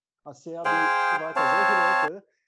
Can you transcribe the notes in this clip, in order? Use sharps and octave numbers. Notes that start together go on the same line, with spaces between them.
G#4 C5 F5 G5
C4 C#5 F5 A5